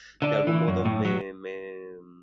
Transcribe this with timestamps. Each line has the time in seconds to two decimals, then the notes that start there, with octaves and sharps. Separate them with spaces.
0.22 D3 D4
0.47 E3
0.68 F#2
0.85 A2
1.05 F#3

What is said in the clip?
de algún modo me, me